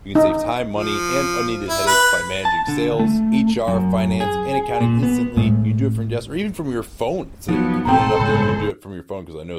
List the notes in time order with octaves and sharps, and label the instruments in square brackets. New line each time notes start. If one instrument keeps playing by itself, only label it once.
[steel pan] D#4
[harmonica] F3
E4
B4
[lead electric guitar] A5
D3
A3
F#2
G#4
A#2
B3
[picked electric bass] A2 G#3 A3
[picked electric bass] F3 F#3 [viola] B3 [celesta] D#4
[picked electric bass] E1 A2 C4 [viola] A4 C5 [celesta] G5 A#5
[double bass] G1 G#3 [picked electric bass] A2 C#3 [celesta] B5